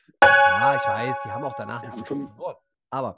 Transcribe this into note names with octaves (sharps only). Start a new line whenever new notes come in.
C#5 G#5 F#6 G#6